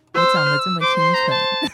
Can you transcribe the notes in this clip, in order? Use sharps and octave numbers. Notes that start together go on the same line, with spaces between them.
C5 E6
F6
E6
C5 D6
C6
A#5
A5